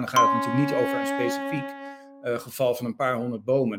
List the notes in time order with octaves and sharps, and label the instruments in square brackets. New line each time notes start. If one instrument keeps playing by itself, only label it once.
[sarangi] C#4 [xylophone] C6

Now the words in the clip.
dan gaat het natuurlijk niet over een specifiek geval van een paar honderd bomen.